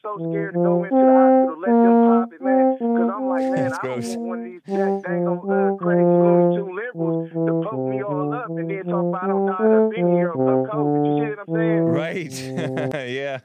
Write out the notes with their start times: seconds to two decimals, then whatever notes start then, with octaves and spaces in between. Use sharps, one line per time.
0.17 E3
0.53 F3
0.92 C4
1.68 A#3
2.43 C4
2.81 A#3
3.18 C4
3.94 A#3
4.69 G3
5.07 F3
5.45 G3
5.82 F3
6.95 E3
7.34 E3
7.72 C3
8.08 D3
8.46 E3
8.84 F3
9.23 G3
9.59 A3
9.97 F3
10.35 C3
10.74 D3
11.48 E3
12.24 C3